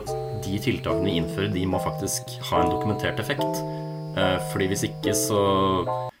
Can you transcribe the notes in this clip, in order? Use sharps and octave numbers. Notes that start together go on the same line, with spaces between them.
C3 F#4 A4 D#5 G5
D#3 E4 A4 E5
E3
D#3
E3
E3 C5 D#5 G5 C6
D#3
B2
B2
B2
C3
A2 D#4 A4 D#5 F#5 B5
C3
D#3 D#4 G4 C5 E5 A5
E3
D#3
C5 D#5 F#5 B5
E3
C3
D#3
A2 D#4 A4 C5 E5
B2
C3
B2
B2
C5 D#5 F#5 A5 C6